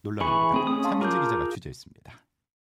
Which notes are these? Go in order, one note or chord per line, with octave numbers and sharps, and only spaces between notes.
E3 G#4 B5 C#6
A3 C4 G#4
C#4 D#6
F5 A5 C6
F4 G#4 A#4 A#5 D6 G6